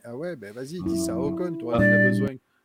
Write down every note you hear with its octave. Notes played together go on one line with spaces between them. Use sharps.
E4
A#2 G3 D4 D5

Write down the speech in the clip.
Ah ouais, ben vas-y, dis ça à Ocon, toi, on en a besoin.